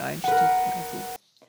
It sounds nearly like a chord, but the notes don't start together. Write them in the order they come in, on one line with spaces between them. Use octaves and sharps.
F#5 B4 A#4